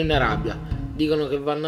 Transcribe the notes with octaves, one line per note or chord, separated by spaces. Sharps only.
D3
C3
C#3
D3
D#3
C#3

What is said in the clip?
in Arabia, dicono che vanno